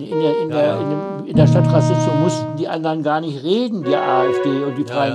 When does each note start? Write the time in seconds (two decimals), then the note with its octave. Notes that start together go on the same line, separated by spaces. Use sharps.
0.12 A#4
0.63 G3
1.35 B2 D#3 A#3 D#4
3.83 F#4 B4 C#5